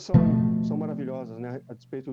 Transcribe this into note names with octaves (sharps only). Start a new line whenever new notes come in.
B2 F3 A3